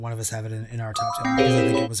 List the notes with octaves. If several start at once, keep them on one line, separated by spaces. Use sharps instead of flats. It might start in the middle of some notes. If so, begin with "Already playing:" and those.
F5 D6 D#6
B5 E6
C4 G5 A#6
G4 G#4 A#4 C5 C#5 F5
E4
C#5 B5 E7 G7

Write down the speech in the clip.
one of us have it in, in our top 10 because I think it was